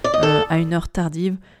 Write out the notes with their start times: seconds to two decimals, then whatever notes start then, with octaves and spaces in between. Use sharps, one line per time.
0.04 D5
0.14 D#5
0.23 A4